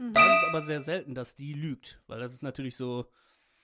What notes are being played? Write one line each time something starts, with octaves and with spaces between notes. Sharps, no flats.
E5 D#6 D7 E7